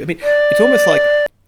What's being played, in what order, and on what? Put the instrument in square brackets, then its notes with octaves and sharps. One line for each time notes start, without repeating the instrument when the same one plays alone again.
[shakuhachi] D5